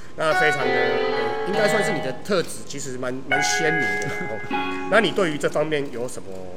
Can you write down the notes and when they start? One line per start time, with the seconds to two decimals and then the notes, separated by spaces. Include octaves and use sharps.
0.31 F#4 C#5 F#6
0.59 C3 B3 A4
1.12 C#4
1.54 D#3 B3
3.32 G#4 F#5
4.51 C#4 F#4 G#5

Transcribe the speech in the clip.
那非常的诶，应该算是你的特质，其实蛮蛮鲜明的啦 哦。那你对于这方面有什么